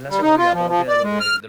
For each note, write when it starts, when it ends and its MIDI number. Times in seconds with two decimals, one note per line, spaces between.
0.09 0.21 55
0.22 0.35 63
0.38 0.53 65
0.53 0.67 53
0.68 0.82 53
0.88 1.02 74
1.03 1.19 56
1.20 1.36 89